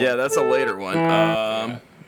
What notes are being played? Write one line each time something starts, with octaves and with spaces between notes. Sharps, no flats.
A4
E3